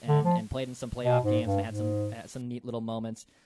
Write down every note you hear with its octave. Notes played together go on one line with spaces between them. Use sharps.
D3
F3
B2
G#2
G2
G#2